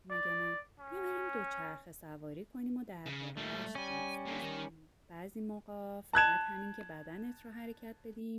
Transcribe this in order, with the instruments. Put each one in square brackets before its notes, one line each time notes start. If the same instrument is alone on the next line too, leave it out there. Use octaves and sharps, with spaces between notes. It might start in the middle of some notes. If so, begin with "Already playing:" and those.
[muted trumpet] D5
C#4
[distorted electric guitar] C#3
[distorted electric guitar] A#2 G3 [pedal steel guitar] A3
[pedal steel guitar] G3 C#4 [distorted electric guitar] G#5
[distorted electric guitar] A#2 D3
D#3
[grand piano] A5 F#6 G#6 E7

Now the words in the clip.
مگه نه؟ بیا بریم دوچرخه سواری کنیم و دربارهش حرف بزنیم. بعضی موقع فقط همین که بدنت رو حرکت بدی